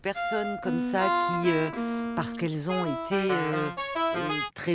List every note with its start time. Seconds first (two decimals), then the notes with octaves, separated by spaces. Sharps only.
0.15 F5
0.64 B3
0.99 F4
1.45 E4
1.75 A#3
2.68 G#4
2.84 E4
3.11 G3
3.29 D3
3.52 F3
3.77 C#5
3.95 E4
4.14 F3
4.29 G#4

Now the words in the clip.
personnes comme ça qui, euh, parce qu'elles ont été très